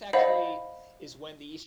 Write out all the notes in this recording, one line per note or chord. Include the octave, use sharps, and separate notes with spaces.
C5 D5 D#5 F5 F#5 B5